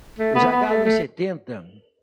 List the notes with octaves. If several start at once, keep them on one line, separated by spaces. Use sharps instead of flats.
A3
B3
B3
A3
A3